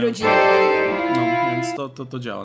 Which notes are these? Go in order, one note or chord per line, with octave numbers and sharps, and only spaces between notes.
D#4 G4 A4 C5 D5
E4 F4